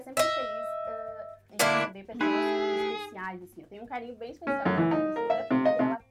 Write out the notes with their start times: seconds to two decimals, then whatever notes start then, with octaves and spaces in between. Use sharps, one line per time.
0.17 D#5 E5
1.59 D3 A#3 D4 E4
2.21 A3 D#4 E4 G4 G#4 B4
4.47 C#4
4.65 F#2
4.77 E3
4.91 D#4
5.16 A#4
5.30 E5
5.51 C3
5.65 D#5
5.79 C3